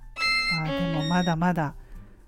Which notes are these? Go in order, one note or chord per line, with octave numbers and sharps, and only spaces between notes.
E6 C7
C#4
A#6